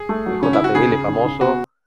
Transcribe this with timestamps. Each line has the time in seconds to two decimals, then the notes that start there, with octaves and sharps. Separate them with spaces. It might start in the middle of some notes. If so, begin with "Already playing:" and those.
Already playing: G#4
0.09 A3
0.26 F#3
0.42 C#3 C#4
0.53 E4
0.59 C#3 F#4
0.75 C#3 G#4
0.91 C#3
1.08 C#3
1.24 C#3
1.41 B3 F#4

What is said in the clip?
el JPL famoso,